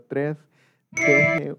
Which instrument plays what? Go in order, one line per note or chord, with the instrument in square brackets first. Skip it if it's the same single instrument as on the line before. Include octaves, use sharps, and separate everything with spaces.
[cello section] E4 D5 [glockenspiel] C7 C#7